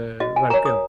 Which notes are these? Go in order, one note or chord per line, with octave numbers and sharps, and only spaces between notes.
F#4 D#5
G#5
A#4 C#5 A#5
D#6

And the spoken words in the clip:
verkligen.